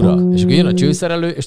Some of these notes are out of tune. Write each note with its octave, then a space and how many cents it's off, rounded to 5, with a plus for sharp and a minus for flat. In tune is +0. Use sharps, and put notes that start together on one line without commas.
F#3 -45